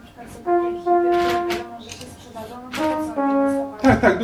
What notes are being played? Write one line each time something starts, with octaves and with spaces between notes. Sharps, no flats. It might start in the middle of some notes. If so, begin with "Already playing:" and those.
F4
F4
D#4
C#4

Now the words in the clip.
przykład są takie hity, które wiadomo, że się sprzedadzą, no to po co inwestować? Tak, tak,